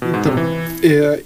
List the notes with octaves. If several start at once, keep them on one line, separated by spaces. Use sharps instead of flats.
B2
G#2
C3
E3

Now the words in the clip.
Então, é,